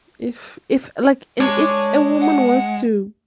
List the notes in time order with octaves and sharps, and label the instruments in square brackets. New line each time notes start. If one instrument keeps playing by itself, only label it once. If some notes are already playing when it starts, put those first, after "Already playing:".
[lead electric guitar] G#3 [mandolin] D4 C#5
[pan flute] F#5